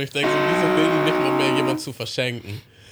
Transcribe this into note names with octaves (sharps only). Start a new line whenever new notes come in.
D#4 F#4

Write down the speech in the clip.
Ich denke so, wieso will die nicht mal mehr jemand zu verschenken?